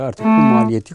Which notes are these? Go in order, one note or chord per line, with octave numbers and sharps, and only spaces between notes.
A3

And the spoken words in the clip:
artık bu maliyeti